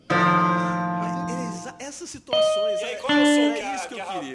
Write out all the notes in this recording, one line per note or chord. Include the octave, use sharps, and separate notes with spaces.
D#2 A2 F3
D#5
D4